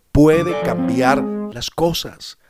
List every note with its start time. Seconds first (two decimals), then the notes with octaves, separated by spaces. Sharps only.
0.33 F#2 D3 D6
0.49 A4 D5 G#5
0.62 F3
0.78 C4 C#5
1.08 G#3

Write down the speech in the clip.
puede cambiar las cosas.